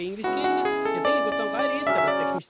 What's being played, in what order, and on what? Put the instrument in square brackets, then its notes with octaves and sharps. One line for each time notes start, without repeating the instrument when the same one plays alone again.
[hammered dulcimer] C#3 G#3 B3 E4 [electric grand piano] F#4
[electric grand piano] F#4
G#4
A4
D5
D5
D5
[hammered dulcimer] C#3 F#3 C#4 [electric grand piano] E5
[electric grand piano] E5
D5